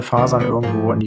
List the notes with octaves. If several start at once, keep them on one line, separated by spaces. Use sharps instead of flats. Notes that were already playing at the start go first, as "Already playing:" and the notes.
D2 D3 F3 A#3
B2 B3
G#2 F3 A#3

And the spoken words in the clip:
Fasern irgendwo in die